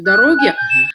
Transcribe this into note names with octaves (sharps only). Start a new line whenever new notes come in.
F#6
G#5
G6
E7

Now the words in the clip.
дороге, uh-huh.